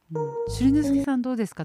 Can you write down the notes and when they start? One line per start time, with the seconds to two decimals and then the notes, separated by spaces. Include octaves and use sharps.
0.15 A#4
0.48 G#1
0.84 C#4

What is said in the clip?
うん、しるさんどうですか？